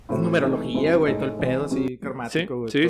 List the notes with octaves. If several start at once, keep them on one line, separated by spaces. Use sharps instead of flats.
A2 F#3 A3 C4 E4
C3 E3 A3 D#4
F#2 C#3 G#3 C4 E4
A2 G#3 D#4 A4
E3 G#3 C4
C3 F#3 C#4 G#4